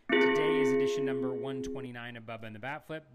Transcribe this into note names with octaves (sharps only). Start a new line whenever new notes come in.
C4 F4 G#4